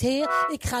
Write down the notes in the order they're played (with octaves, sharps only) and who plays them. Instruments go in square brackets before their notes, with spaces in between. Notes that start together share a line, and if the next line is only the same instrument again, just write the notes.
[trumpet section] F#4 B4 E5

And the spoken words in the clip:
Heer, ik ga